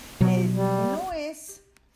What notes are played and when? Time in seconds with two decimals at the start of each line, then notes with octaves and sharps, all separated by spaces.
0.20 B2 F#3
0.54 G3